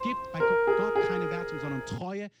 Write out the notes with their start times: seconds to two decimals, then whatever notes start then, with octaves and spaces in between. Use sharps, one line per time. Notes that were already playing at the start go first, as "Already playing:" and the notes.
Already playing: C5
0.40 A#4
0.67 G#4
0.95 G#4